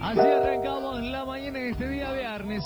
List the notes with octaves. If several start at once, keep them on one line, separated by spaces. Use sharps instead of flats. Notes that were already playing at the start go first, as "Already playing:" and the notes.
G4 A#4 D#5 E5 F#5